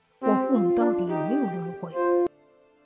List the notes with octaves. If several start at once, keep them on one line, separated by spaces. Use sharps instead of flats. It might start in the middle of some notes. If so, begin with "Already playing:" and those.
C4 G4
F4
D4
D#4 G4
F4 C5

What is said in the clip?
我父母到底有没有轮回